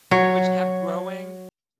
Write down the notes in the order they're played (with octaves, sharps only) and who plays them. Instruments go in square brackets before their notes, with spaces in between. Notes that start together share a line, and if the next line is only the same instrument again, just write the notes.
[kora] F#3 C#5